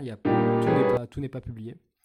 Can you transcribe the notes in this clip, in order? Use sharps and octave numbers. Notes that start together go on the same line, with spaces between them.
A#2 G3 A#3 D#4 G4
G3 C#4 G#4 B4